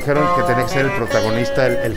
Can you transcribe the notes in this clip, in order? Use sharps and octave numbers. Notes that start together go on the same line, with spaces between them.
F3
F#3
G3
C#4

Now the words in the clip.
dijeron que tenía que ser el protagonista el,